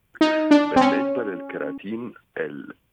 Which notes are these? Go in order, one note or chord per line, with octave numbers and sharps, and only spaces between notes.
D#4
D4
C4
C#4